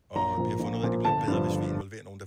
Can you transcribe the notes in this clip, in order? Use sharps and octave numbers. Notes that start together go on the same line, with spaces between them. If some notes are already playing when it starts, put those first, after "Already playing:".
A#1 A#5
A#2 F3
A#1
A#2 F3
G1 A5
G2 D3 F3
G1